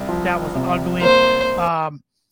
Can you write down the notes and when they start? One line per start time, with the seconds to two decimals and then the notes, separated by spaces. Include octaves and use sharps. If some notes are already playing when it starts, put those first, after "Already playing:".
Already playing: C2
0.09 F3
0.55 C3
1.02 A#3 C5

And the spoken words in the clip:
that was ugly. Um,